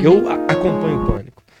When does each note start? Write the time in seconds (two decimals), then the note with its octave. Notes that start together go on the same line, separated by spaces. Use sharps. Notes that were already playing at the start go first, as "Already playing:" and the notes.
Already playing: G#4
0.10 A#3 F4
0.30 D#4
0.49 F3 C#5
0.68 G#3
0.87 F3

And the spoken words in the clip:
eu acompanho o pânico.